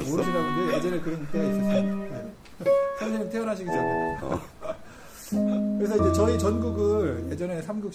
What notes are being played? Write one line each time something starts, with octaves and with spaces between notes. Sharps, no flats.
B3 F#4
G3 D#5
C#5
E2 A5
G#3 C4 D#5
F2 E4 D#5 D6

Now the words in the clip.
있었어? 모르시나 본데 예전에 그런 때가 있었습니다. 예. 선생님 태어나시기 전에. 어. 그래서 이제 저희 전국을 예전에 삼국